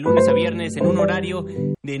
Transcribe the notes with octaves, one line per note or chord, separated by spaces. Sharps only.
G2 F#3 A3 B4
C5
B4
F#2 E3 G3 C5
D5
D3 G3 B3